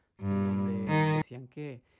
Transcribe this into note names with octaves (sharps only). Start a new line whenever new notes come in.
G2
D#3